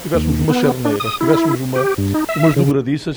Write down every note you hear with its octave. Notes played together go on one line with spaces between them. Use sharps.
D#2
B3
D4
D#6
E4
G4
G2
D#4
E5
C#3